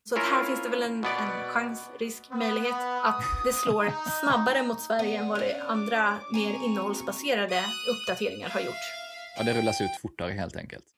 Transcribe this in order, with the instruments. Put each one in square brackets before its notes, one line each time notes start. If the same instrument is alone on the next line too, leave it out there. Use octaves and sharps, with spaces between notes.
[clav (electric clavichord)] C#4 E4 F4 A#4
B2 B3 D5
[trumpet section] B3
D#6
D#4
[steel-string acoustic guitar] B3 [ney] D5
[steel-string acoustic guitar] C#4 D4
[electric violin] D6
[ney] A#3 [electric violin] C4 C#6 [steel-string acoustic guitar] G#5 A#5
[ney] F#4
[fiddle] D#6 F#6
E5 F5
G5